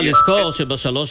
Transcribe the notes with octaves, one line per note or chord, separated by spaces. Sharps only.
D5 D6 E6